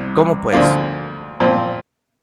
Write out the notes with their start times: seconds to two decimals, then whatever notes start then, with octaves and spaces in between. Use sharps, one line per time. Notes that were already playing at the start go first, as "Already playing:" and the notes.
Already playing: C2 C3
0.52 D2 D3 F3 A#3 F4
1.40 A#2 F3 C4